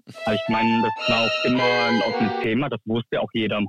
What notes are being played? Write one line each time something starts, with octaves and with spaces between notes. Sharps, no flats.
E5
A5
D#5 E6 F6
G#4 B4 B5 G6 C7
A#3 B3 F#4 G4